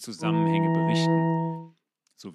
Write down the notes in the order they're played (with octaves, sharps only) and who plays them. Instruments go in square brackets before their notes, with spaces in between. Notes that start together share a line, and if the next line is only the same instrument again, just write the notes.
[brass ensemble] E3 A#5